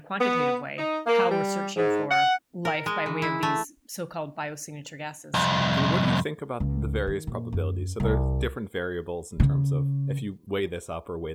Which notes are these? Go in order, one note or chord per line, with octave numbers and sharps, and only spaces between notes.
B3
D#4
A#3
G3
G#2
F#5
A#4
G#3
E3
E4
A3
C2 F2
C#2
D#3
A#2
F#2
C2
C#3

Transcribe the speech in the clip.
quantitative way how we're searching for life by way of these so-called biosignature gases. And what do you think about the various probabilities? So there are different variables in terms of if you weigh this up or weigh